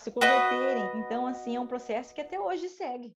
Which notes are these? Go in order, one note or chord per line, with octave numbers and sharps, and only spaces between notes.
F#4 B4 D#5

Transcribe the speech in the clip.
Se converterem. Então, assim, é um processo que até hoje segue.